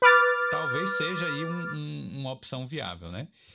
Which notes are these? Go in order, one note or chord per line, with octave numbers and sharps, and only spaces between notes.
B4 D6 F6 A6